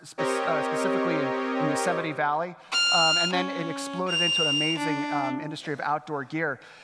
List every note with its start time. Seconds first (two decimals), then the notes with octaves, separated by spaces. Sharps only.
0.18 C4 G4 A#4 C#5 D#5
2.72 F6
3.34 C#4
4.08 F7
4.78 D4